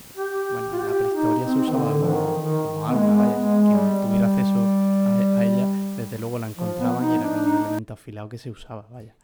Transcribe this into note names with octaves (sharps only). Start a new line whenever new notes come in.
G4
F4
G4
D#4
C4
D#3
D3
F3
D#3
D#3
B3
G#3
B3
G#3
G3
G3
F3
B3
D#4
D4
D#4